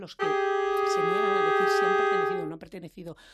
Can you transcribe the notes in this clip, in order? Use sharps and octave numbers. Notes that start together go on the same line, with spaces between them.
G4 G#4